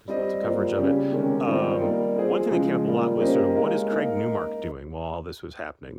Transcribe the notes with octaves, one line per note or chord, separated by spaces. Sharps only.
G3 C4 G4 C5 D#5
G3 A#3 F4 C5
C#3 G3 C#4 G4
C3 D#3 G#3 C#4
D#3 G3 C4 F4 C5
G3 A#3 D#4
C4 F4 G#4 C5
C#3 F3 G#3
G3 A#3 F4
A#3 C#4 G4 C5 D#5
G#3 D#4 A#4 F5
A#3 D#4 A#4